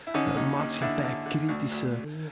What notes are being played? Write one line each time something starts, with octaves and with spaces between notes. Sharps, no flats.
E4
D3 C#4 D#4
D#2
D#2
D3 D4 E4
D3
D3
D2
D2